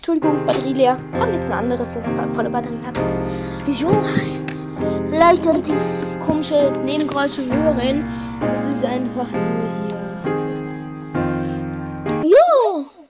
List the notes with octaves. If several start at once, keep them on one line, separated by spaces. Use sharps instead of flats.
C3 D#3 C4 G#4
F2 C3 F3 C4
C3 D#3 A#3
C2 C3 F3 G#3 D#4
C3 D#3 C4 G#4
F2 C3 G#3 D#4
C3 F3 C4 D#4 G#4
C3 G#3 D#4 G#4
C2 A#2 A#3
A#2 G#3 C4 D#4 G#4
C3 F3 G#3
D#3 C4 G#4
F2 D#3 C4 F4
D#3 A#3 G#4